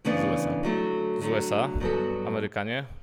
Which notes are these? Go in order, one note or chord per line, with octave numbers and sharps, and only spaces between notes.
D2 C#3 E3 B3 D4
D3 F#3 A3
D3 F#3 A3
G2 F#3 B3 F#4 A4